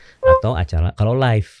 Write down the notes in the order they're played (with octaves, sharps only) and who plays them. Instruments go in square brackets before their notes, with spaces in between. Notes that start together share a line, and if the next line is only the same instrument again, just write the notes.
[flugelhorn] C5